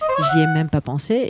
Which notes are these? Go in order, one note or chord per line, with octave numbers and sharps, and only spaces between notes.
D#5
C5
C#5
E5
F#5